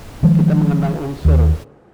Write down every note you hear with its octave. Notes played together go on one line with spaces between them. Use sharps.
D#3 F3 G#3
D#2